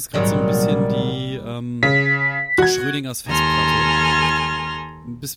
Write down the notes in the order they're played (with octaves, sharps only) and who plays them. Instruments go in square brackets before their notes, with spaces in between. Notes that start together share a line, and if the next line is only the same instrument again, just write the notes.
[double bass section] A#1 C3 G3 [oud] G#2 D#3 F#3 [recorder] D5
[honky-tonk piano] C#3 [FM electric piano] B6
[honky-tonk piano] F#4 G#6
[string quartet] D#2 A4 G#5 A#5 C6 F6